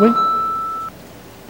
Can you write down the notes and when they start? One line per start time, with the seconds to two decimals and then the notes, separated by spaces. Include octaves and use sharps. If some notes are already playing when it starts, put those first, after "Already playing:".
Already playing: E6
0.16 E6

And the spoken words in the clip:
we?